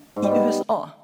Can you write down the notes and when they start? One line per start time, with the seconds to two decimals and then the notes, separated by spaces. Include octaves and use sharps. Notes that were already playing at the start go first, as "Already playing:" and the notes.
0.16 G#2
0.24 G3
0.31 B3